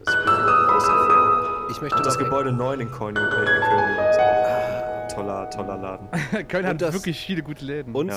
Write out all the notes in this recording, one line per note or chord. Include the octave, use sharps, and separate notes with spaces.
F#6
E6
D#6
B5
E6
D#6
D#6
E6
F#6
F#6
G#6
A5
G#5
D#5
F#5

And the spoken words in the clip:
Also ich bin wirklich großer Fan. Ich möchte und das Gebäude 9 in Köln, äh, in Köln übrigens auch. Ah, auch toller, toller mhm. Laden. Köln hat das, wirklich viele gute Läden. Und ja.